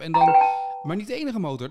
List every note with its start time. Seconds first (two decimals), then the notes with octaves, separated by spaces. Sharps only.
0.14 A#5
0.21 G5
0.28 B4
0.34 G5
0.41 A5